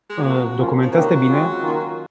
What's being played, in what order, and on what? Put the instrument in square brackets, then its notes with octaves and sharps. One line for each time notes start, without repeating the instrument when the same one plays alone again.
[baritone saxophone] G#3
[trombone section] C3 F3 A#3 [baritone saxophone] F#3
[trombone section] F3 A#3 C#4 F4
[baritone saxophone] F3
[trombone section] C3 D#3 A#3 C#4 F4 [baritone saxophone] F#3
[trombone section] C#3 G#3 C4 F4
D#3 A#3 C#4 F4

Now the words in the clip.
Uh, documentează bine,